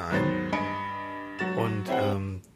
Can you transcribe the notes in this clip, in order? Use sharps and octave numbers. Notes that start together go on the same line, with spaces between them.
D#2 G#2 F#3 B3 C5 A6
G2 D#5 G#5 B5 C#7 D7
F#3 F#4 A6 E7
C4 E4 G4 C5 F#5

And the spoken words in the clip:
ein. Und ähm,